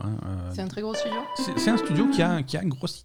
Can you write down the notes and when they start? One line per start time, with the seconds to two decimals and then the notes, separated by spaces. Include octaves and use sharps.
0.94 D5
1.12 B5
1.39 C4
1.57 E4
1.70 A4
1.83 D4
1.99 C#4
2.13 A3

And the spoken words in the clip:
hein, euh, C'est un très gros studio c'est un studio qui a, qui a grossi